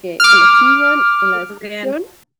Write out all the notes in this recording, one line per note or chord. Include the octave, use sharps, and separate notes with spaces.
D6 F6